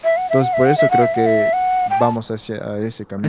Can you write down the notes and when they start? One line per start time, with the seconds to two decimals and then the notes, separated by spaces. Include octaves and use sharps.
0.04 E5
0.17 F#5
0.30 E5
0.41 F#5
0.53 E5
0.66 F#5
0.77 E5
0.90 F#5
1.02 E5
1.15 F#5
1.26 E5
1.53 F#5
1.90 G5
2.00 A5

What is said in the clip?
Entonces, por eso creo que vamos hacia a ese camino.